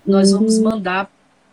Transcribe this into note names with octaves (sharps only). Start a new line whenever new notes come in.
G3
A3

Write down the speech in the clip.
nós vamos mandar